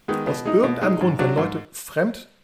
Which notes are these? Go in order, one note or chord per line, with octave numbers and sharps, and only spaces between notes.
D#3 G#3 B3
B2
G#3 D#4
B2
G#3 D#4
G#2
F#3 D4 F#4
G#2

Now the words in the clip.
aus irgendeinem Grund, wenn Leute fremd